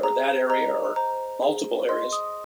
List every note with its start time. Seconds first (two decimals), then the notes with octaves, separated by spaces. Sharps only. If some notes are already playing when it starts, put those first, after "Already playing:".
0.03 G#4 A#5
0.50 D#5 A#5
0.96 C5 A#5
1.42 G#4
1.89 D#5 C6
2.12 D#6